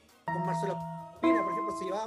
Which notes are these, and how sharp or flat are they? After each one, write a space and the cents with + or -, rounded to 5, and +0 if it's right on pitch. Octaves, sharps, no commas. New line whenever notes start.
E3 +0 E5 +35 A#5 +0
E4 +0 C6 +0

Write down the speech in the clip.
con Marcelo Espina, por ejemplo, se llevaba